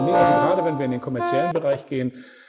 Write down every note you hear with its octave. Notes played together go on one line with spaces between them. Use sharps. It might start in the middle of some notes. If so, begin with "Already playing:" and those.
Already playing: A#2 F3 A#3
D4
F4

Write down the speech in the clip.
Nee, also gerade wenn wir in den kommerziellen Bereich gehen,